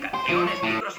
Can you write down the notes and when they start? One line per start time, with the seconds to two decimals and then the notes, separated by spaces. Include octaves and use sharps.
0.14 C5
0.30 F3
0.47 C#5
0.63 A2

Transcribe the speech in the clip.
canciones, libros